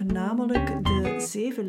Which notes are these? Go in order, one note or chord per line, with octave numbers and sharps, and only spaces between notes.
A3
D2 C4 C#4 G4
E2 C3 G3 B3 C6
E3 B3 G#4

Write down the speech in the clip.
namelijk de zeven